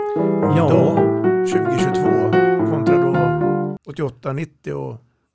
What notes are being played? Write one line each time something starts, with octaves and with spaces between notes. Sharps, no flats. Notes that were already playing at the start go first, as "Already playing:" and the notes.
Already playing: G#4
E3 G3
G#2
E3 G3
A2 G4
F#3 F#4
A2 F#4
F4
F#3 F#4
F#4
A2 F#4
F3 F#4
A2
F3 F4
D#2 F4
D3 G3 F4